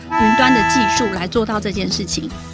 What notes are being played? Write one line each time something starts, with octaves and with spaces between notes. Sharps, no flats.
E4 A5